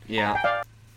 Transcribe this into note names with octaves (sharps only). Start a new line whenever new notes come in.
A#5
G#5
G5
D5 F5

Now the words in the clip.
yeah.